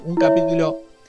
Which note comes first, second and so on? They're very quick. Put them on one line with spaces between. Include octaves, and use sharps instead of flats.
E4 C#5 E5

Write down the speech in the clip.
capítulo